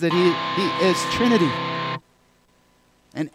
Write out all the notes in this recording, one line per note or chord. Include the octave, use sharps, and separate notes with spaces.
C3 E3